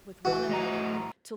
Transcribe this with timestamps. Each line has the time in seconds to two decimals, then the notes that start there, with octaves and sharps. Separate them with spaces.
0.25 E3 F#4
0.50 A2 D#5 A#5